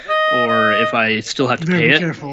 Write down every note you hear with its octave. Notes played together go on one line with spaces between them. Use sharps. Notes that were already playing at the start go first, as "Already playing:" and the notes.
D#5
D#5